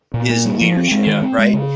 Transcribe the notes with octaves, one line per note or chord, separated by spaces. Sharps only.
A#2
A#3
G3
F3
C4
G#3
D#3
C4
G#3
C#3